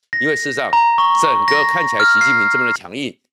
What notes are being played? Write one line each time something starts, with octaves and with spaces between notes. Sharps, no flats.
A#6
A#5
C#6
A#6
F6
C7